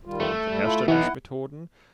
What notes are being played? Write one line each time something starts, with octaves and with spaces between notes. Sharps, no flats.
D#3 G3 F4
A3
G3
E4 F4 A4
E3 B3 D#4 E4 F#5